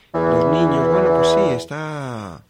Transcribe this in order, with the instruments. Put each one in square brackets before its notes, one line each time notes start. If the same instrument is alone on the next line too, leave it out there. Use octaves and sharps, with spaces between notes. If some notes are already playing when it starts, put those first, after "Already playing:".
[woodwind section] E2 E3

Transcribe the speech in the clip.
los niños, bueno, pues sí, está,